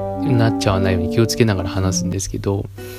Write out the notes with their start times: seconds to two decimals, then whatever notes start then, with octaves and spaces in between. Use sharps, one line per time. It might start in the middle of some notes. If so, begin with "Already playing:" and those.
Already playing: G3
0.16 C#4
0.43 G3
0.69 A#3
0.96 D3
1.23 A#3
1.49 D4
1.76 F3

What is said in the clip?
なっちゃわないように気をつけながら話すんですけど